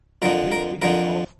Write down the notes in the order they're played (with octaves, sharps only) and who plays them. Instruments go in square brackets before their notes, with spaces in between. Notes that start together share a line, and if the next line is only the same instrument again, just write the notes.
[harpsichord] F2 D3 F3 A#4
A#4
F2 D3 F3 A#4